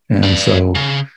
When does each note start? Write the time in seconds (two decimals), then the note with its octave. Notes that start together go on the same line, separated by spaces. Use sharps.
0.23 B4 D5
0.75 C#3